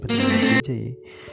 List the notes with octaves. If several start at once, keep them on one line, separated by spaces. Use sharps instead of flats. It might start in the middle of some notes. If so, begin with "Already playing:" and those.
A#3
C4
A3
C4